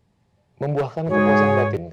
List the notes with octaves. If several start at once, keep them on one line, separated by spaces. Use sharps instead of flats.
G#2 F#4 G#4 C#5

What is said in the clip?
membuahkan kepuasan batin